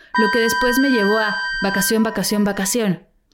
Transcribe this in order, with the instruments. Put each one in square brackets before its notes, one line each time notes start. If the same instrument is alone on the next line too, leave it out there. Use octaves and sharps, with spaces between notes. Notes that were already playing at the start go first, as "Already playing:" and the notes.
[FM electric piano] B5 A#6 [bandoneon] G6